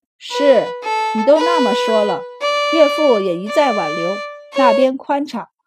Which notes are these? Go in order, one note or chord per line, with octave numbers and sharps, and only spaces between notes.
B4
A4
B4
D5
D5
C#5